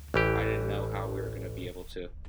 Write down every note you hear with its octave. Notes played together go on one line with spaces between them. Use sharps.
A1 E3 G4